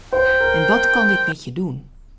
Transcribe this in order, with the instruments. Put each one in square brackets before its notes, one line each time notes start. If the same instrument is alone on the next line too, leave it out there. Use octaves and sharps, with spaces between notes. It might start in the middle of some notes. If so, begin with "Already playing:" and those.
[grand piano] C5 [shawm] G5
[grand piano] A#4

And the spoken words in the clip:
En wat kan dit met je doen?